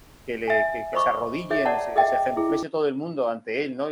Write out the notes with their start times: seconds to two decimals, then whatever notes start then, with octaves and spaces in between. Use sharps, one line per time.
0.47 E5 G#5
0.93 C5 D#5 B5 C#6 D6
1.50 G#4 C#5 E5
1.65 C#5 D5 F#5 A5 A#5
1.96 G#4 D#5 E5 G5
2.36 E4 G#4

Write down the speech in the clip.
que, le, que, se arrodillen, se, se todo el mundo ante él, ¿no?